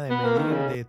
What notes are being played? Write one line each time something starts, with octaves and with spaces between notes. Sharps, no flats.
B3
A#3
D#3
C#3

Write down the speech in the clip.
de medir de